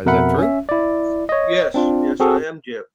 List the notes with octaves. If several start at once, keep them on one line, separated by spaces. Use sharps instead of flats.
F2 B2 A#4 E5 F#5 B5
C#4 E5
E4 D5
C#5 D#5
C4 D4 F4
C4 F#4 G#4 A4